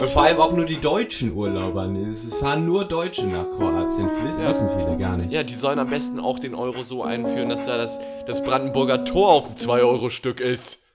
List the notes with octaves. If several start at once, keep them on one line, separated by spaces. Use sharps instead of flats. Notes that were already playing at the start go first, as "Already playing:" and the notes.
Already playing: C#4
E4
E4
G#4
F#4
E4
D#4
C#4
B3
B3
A#3
C#4
C#4
C#4
B3
A#3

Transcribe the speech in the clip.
Und vor allem auch nur die deutschen Urlauber. Es fahren nur Deutsche nach Kroatien. Wiss, Ja. Wissen viele gar nicht. Ja, die sollen am besten auch den Euro so einführen, dass da das, das Brandenburger Tor auf dem 2-Euro-Stück ist.